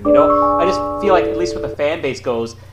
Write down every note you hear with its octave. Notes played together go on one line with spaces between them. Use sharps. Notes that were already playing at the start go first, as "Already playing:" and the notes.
D4 G#4 B4 D5 D6
E6
C#6
G#5
E4 A4 D5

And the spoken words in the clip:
You know, I just feel like at least with the fan base goes,